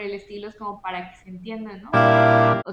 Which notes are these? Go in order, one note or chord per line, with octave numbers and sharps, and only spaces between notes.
A#2 G3 D4 E4 E5 F5